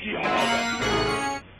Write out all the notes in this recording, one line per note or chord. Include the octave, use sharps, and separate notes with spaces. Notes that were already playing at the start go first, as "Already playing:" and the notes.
F#3 G#3 C4 E4
A#3 F5 F#5 B6 D#7
A1 A2 C3 G#4 F#5 F#6
C#4 C#7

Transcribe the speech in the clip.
کی آواز آتی ہے۔